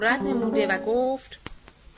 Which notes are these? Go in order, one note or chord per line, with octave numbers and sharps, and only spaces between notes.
C4
G3
A#3
A3
C#4